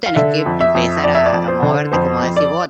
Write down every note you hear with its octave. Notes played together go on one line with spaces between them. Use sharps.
F5
D3 E5
F2
E5
F2
F2 D5
E5
D5
F2
C5
D3
F2 C5
F2
D5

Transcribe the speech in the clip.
tenés que empezar a, a moverte, como decís vos, a